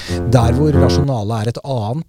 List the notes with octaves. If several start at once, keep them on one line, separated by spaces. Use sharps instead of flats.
F2
E2
F2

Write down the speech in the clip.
Der hvor rasjonalet er et annet.